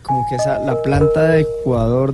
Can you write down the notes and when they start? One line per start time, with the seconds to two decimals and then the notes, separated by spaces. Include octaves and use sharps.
0.09 G#5
0.39 D#5
0.71 A#4
1.01 A#4
1.32 A#4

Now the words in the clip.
como que esa, la planta de Ecuador